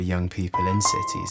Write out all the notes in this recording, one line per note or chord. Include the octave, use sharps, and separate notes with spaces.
B5
C6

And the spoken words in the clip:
young people in cities,